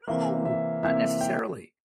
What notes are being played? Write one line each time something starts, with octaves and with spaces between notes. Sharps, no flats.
C3 E3 A#3 E5
E5
C3 E3 A#3 E5
G5